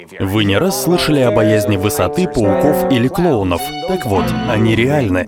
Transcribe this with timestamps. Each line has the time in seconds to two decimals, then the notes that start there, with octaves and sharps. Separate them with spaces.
0.70 C3
1.25 G#3
1.75 D3
2.43 F#3 C4
3.56 F#5
4.14 B1 A2 F3 A3 B3 F#6
4.66 F#2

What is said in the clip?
Вы не раз слышали о боязни высоты, пауков или клоунов. Так вот, они реальны.